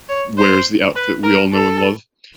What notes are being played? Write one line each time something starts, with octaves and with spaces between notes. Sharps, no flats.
C#5
C5
B4
A#4
A4